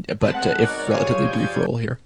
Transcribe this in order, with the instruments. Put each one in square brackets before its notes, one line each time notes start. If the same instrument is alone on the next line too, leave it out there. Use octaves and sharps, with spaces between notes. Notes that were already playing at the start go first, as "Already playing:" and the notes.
[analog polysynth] C4 B4 A5
[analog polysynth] G#3 [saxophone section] F#5 [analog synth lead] F#6
[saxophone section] B2 D#3 F#3 [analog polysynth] A#4 C#5 D5
[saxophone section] F3 G4 G#4 [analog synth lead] C#5 [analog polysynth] G#5
[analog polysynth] C#5 D5 G#6 [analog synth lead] G6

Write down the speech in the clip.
but uh, if relatively brief role here.